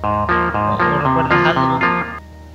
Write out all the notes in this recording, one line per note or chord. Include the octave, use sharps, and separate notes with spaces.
G#2
F3 A#3
G#2
F3 A#3
C3
F3 A#3 F4
C3
F3 A#3 F4